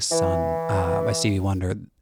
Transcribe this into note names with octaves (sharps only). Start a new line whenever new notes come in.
E3